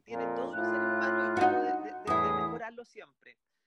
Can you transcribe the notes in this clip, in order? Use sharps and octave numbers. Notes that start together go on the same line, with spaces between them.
F2 A#2
A2 F4 F#6
D#4 F#4
E2 A2 G3 E4 G#4 D#6